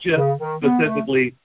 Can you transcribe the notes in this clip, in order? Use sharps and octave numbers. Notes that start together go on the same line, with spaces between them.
C#3
D#3
B3
A3